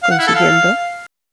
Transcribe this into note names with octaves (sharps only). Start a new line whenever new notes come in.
F5
F#5
E4
A4
F5